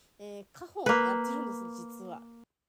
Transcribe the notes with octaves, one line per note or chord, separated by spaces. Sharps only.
A#3 B4